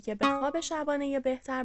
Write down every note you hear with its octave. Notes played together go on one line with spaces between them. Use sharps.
C#4 C#6 D#6